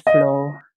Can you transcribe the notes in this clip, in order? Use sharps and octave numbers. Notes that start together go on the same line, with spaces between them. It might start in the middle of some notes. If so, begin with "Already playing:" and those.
D#5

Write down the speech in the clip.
Flow.